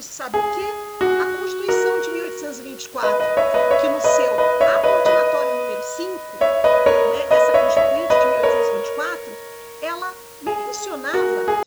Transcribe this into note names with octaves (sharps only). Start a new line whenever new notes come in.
G#4
F#4
F#4 A#4
B4 D#5
B4 D#5
C#5 E5
B4 D#5
C#5 E5
B4 D#5
B4 D#5
C#5 E5
B4 D#5
B4 D#5
C#5 E5
B4 D#5
A#4 C#5
B4 D#5
C#5 E5
C#5 E5
B4 D#5
A#4 C#5
G#4
F#4 A#4
G#4